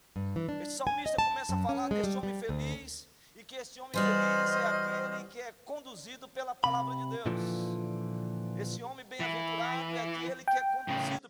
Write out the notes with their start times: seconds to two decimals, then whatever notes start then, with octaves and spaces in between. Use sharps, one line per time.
0.16 G2
0.36 E3
0.49 D4
0.87 G#5
1.06 D#5
1.18 A5
1.49 F#2
1.69 C#4
1.91 G#3
2.04 G3
2.23 G3
2.49 D2
3.94 E3 G3 F#4 C5 D#5 F6
6.64 C3 B5
7.26 A#2 D3 E3 F3
9.20 E3
10.48 G5
10.88 A2 C#3